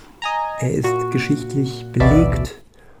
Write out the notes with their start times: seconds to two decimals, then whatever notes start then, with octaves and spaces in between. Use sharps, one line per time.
0.22 D#5 G#5 A#5
0.84 A#2 F#4
2.00 A1 D2 B2 D5 E5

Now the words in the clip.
Er ist geschichtlich belegt